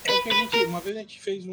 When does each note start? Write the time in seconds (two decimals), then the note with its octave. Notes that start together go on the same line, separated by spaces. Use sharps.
0.09 B4
0.31 B4
0.53 A#4